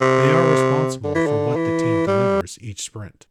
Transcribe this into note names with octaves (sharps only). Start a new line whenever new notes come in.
C3
D3
E3
D3
E3
G3